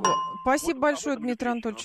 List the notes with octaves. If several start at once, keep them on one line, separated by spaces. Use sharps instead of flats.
C6